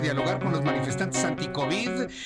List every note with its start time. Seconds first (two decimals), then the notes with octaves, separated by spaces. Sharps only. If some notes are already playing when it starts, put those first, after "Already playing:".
Already playing: C3
0.17 C4 D#4 F#4
0.41 C#3 F#3
0.66 C4 D#4 F#4
0.89 C3 F#3
1.14 C4 D#4 F#4
1.38 F#3
1.61 C4 D#4 F#4
1.86 F#3